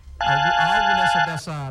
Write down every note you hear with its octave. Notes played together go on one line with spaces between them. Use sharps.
F5 G#5 A5 F#6